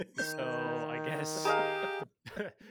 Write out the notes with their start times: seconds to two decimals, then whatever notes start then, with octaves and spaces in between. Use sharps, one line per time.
0.18 D#3 G6
1.45 G4 G#4 D#5 F5 A#5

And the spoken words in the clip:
So I guess the,